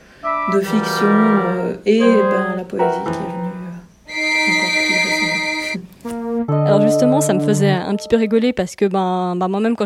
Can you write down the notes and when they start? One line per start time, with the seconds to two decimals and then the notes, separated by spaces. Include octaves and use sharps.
0.24 D4 E5 B5 D6
0.64 C#2 E3 G3 F4 F#4 A#4
2.00 G3 G#4 C5
2.79 F#4 A#4 B4 E5 G5 A#5
3.06 E3 F3
4.11 D#4 B6 C7 D7
6.05 A#3
6.48 D3 A4 D#5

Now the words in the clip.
de fiction et ben, la poésie qui est venue encore plus récemment. Alors justement, ça me faisait un petit peu rigoler parce que ben, ben moi-même quand